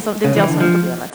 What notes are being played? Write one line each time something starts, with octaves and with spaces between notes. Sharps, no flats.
C#3
E3
D3
F3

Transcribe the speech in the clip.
som, det är inte jag som är problemet